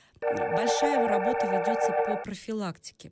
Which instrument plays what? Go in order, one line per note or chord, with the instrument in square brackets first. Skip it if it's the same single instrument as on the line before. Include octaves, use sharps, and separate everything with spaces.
[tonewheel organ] A#4 D5 F#5 G5 A5